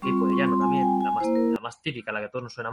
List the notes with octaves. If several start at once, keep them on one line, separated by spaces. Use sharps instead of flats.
G3 C4 F4 C#6
C6
C#6
C6
G#5
G#5
G5
G#5
A#3 E4 C5
A#4